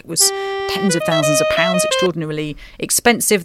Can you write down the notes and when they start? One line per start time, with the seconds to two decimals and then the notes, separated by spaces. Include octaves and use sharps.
0.21 G4
0.89 B4
1.00 D#5
1.11 E5
1.23 D#5
1.57 E5
1.74 D#5
1.91 C5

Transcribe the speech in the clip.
It was tens of thousands of pounds, extraordinarily expensive.